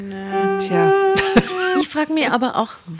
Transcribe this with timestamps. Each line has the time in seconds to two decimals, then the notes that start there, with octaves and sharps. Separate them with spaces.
0.31 G4
0.70 G4
1.49 F#4